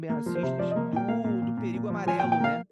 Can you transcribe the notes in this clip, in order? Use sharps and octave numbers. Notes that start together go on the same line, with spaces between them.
A#3
F3
C5
C3
F3 D5
D#5
A#3
A#2 G5
A#3 F5
A#2
A#2
A#2
A#2
F3
F3 G#5
G5
A#2
G5
A#3 F5